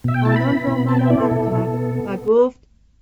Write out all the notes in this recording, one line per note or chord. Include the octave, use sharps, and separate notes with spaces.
B2 E5
G5
E4 A5
B5
B3
B2
B3 A5
G5
E5
E4 D5
A4
B2
B2
B3
B3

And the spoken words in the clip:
آنان را ملامت کرد و گفت